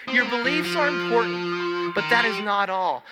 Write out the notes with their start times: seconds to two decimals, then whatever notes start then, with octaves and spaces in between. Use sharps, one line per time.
0.08 C4 D#6
0.20 C4
0.27 A#3
0.45 F3
0.64 F3
0.84 F6
1.52 D#6
1.60 C6
1.86 D#6
1.97 D#3
2.11 F3 C6
2.24 G3